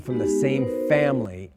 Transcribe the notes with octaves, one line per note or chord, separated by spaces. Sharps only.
F#4
G#3 B3 D#4 G4
B4
B3 D#4 F#4 A#4 C5
B3 D4 F4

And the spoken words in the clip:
from the same family